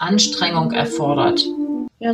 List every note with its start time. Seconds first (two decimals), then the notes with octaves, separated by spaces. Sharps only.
0.11 B4
0.24 D4
0.41 G#3
0.53 A#3
0.72 A#4
0.91 E4
1.02 D4
1.16 F4
1.30 D4
1.55 D4
1.73 B3